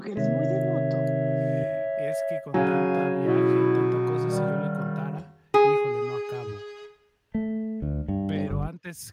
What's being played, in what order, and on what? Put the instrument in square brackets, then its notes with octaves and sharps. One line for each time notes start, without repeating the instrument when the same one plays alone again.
[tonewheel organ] C3 D#3 [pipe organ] C#5 E5
[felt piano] C#3 F#3 [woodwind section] F5 G#5
[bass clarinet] B2 [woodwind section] E4
[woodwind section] D#3 G3
[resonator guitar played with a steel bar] G#4
[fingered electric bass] A3
D2
G2
G1